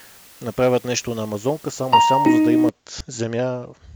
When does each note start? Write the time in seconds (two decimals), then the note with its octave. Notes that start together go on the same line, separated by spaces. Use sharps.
1.93 A#5
2.26 D#4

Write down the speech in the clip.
направят нещо на Амазонка, само и само за да имат земя